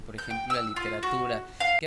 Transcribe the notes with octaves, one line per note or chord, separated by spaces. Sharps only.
G6
G5
E6
F4
F#4
F5